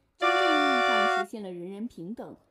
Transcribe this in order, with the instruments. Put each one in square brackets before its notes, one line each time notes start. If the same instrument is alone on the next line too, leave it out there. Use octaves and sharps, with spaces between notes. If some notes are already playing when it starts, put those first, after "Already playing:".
[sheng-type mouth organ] F#4 F5 [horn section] D5